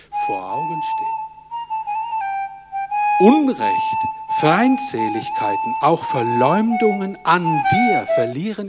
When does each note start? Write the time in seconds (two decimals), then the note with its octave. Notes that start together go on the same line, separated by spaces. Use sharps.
0.13 G#5
0.49 A5
1.51 A#5
1.70 A5
1.86 G#5
1.95 A5
2.04 A#5
2.12 A5
2.21 G5
2.73 G5
2.90 G#5
3.60 A5
4.28 A5
4.40 G#5
4.51 G5
4.62 G#5
4.98 A5
5.07 G#5
5.14 G5
5.24 G#5
5.32 A5
6.02 A#5
6.09 A5
6.16 G#5
6.24 A5
6.71 F#5
7.44 A5
7.53 G#5
7.64 G5
7.74 F#5
8.08 E5